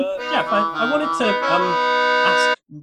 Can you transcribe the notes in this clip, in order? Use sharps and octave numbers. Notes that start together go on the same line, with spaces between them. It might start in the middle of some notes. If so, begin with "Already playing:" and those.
B3 D#4
E3
D#3
E3
B3 D#4
C#4 E4
B3 D#4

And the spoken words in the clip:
Uh, Jeff, I, I wanted to um, ask,